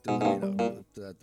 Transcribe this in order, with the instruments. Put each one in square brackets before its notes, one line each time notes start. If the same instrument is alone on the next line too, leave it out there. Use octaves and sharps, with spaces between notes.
[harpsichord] G#2 [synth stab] B2
[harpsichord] G#2
[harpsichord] G2 [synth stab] A#3
[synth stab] G3
[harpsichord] A#2